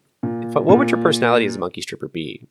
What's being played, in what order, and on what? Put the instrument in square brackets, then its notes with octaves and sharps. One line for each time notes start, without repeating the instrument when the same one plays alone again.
[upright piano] A#2
A#2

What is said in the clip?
If, what would your personality as a monkey stripper be?